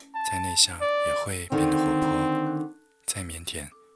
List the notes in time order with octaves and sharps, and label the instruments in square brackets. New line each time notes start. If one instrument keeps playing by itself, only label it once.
[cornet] A5
D5
[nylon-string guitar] D3 D#3 [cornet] C4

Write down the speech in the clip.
再内向也会变得活泼，再腼腆